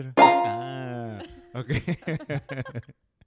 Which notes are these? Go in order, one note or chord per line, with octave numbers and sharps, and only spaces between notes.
F4 F5 G#5 A#5